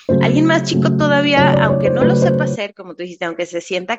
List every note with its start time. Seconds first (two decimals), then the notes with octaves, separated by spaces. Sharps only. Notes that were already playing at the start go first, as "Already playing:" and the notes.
0.09 C#3 F#3 A3 C5
0.73 C#3 F#3 A3
1.37 C#3 F#3 A3 C#5
1.53 D5
1.69 C#5
1.85 C5
2.01 C#3 F#3 A3 B4
2.22 C5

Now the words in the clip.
Alguien más chico todavía, aunque no lo sepa hacer, como tú dijiste, aunque se sienta